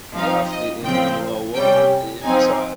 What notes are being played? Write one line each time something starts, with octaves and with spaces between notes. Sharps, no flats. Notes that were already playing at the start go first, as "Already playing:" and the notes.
F3 C4 D#4 F5
D#5
C#3 F3 C4 G5
C3 G3 C#4 G5
F3 C4 D#4 G#5